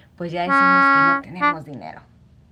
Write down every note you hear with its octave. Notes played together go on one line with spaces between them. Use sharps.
C#4
D4